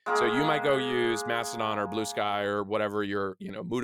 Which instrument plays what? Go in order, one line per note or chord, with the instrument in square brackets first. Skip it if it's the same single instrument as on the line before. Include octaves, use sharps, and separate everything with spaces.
[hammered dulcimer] G#3 A#3 G#4